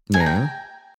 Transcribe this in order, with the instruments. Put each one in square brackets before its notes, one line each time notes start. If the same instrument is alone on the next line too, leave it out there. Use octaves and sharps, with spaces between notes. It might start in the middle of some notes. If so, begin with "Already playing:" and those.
[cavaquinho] G#5
A#5
G5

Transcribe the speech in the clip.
Yeah.